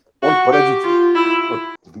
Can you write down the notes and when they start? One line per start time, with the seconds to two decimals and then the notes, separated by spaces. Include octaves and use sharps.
0.23 F#4
0.53 G4
0.84 F4
1.15 E4